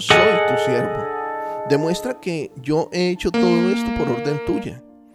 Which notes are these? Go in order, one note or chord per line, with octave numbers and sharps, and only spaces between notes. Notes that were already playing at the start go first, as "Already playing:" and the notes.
G#4 A4 D#5 F#5 G#5
A#3